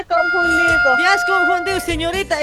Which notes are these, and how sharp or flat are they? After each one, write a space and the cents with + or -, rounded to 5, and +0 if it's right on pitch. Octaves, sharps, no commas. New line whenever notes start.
F5 +20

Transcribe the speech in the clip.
he confundido. Te has confundido, señorita.